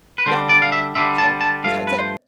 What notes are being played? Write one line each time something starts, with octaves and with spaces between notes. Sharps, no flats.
B4
D3 G3 D4 C5
D5
F5
E5
D3 G3 D4 E5
A5
A5
G2 F3 A3 F5
B4
C5